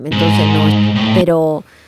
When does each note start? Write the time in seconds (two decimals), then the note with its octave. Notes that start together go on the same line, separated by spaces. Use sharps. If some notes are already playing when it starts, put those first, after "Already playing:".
0.12 G#2
0.95 A2